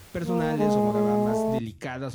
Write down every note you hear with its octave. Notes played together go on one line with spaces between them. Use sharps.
A#3
G#3
G#3
A3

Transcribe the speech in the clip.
personales o cada vez más delicadas